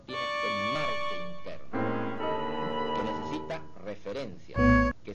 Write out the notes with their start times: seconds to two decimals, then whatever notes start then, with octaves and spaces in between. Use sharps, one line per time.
0.11 D5 C#6
1.73 A2 G#3 A#3 C4 C#4
2.20 D#2 D3 A4 D#5 B5
4.56 A#1 A2 B3 C#5